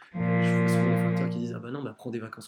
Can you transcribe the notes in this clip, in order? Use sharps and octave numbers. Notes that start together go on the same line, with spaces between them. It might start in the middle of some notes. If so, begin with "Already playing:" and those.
A#2 F3